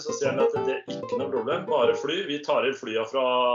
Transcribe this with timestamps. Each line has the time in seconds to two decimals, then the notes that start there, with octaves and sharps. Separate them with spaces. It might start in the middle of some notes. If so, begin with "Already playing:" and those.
0.09 A#4 C5
0.24 C#3 A4 B4
0.27 E3 G3
0.40 G#4 A#4
0.55 F2 G4 A4
0.87 C#3 E3 G3
1.03 C5
1.12 B4
1.19 G2 G#4 A#4
1.36 G4 A4
1.51 D#3 G3 F#4 G#4
1.67 A4 B4
1.83 G2 G#4 A#4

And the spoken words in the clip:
Så sier han at det er ikke noe problem, bare fly. Vi tar inn flya fra